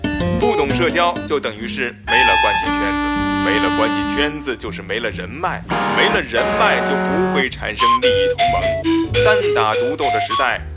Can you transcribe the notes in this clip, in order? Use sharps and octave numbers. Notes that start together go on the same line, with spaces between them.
D4
F3
G#4
B2
F#2
D4
G#5 A5
D4
D#3 G3 A#3 F4 G#4
F#3 G#4 D#5
C6
B4
F5
E5
E4
B4
G#4
B4
F5
C#6